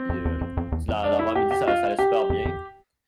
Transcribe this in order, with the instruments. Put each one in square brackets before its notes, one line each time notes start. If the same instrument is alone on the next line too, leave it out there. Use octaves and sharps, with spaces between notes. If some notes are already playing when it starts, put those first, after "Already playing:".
Already playing: [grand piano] C4
[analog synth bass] F2
E2
F2
F2
E2
F2
[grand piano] D4
E4
G4
G4
F4
G4
[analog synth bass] F2
F2